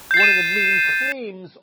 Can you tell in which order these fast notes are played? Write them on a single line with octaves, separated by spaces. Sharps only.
G6 C7 A6 E7 D#7